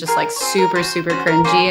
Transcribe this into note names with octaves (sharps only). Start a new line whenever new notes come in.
C4 F4 G#4 A#4
C#5
C4 F4 G#4 C5
A#4
C#4 F#4 C5
C#4 F#4 C5
A#4
A#3 C#4 G#4 C5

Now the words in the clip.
just like super super cringy.